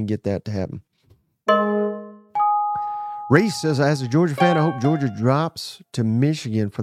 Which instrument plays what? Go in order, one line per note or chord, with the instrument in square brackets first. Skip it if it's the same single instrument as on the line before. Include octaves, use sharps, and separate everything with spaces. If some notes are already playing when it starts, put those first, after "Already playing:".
[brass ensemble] G#3 [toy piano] A#4 D#5 C6
[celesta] G#5 D#6
[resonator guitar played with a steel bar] C#5 G5
F5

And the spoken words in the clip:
can get that to happen. Reese says, as a Georgia fan, I hope Georgia drops to Michigan for